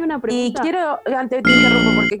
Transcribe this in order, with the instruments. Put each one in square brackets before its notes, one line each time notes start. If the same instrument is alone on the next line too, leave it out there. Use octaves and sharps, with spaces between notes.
[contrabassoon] A#1 [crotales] F6 C7 F#7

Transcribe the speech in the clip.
una pregunta. Y quiero, antes te interrumpo, porque